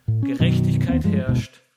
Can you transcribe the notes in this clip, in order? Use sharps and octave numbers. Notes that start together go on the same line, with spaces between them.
A2
C#4
F#2 B2 D#3 F#3
D#2 A2 B3 C4
G2 F3 G#3
D1 G1 G#2 B2